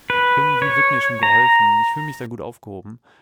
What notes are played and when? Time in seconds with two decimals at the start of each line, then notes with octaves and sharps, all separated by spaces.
0.10 B4
0.62 C#5
1.23 A#5